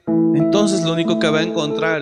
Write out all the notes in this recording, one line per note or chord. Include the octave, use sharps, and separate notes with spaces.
E3 A3
E5
E5
A3
A4
A4